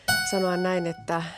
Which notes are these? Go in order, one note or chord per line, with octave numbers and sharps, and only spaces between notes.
F#5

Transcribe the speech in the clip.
sanoa näin, että